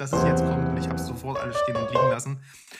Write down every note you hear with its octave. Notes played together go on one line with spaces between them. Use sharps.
F#1 E2 C3 E3 C5
C#5
D5
C#5
C5